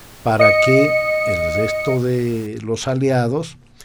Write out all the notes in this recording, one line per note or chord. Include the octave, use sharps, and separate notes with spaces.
D#5 C#7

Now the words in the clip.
para que el resto de los aliados,